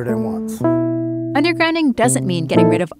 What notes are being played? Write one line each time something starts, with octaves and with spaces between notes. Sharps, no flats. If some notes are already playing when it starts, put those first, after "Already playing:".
A3
B2 E4
C3
A#2 F3 D#4 E4 A4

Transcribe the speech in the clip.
it in once. Undergrounding doesn't mean getting rid of